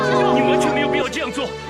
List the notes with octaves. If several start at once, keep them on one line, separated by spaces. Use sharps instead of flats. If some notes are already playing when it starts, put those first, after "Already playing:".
Already playing: D3 G#3 B3 D4
B2
B2